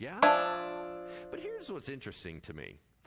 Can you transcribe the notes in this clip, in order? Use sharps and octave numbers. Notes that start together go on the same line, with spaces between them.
F3 D4 E5 G#5